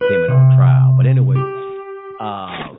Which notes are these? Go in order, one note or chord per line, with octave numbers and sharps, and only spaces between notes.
B4
C3
G4